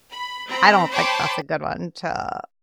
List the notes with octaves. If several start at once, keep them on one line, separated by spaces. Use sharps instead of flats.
B5
C4 A#5 B5
C5 C#5 G5 A5 B5 D6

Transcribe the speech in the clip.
I don't think that's a good one to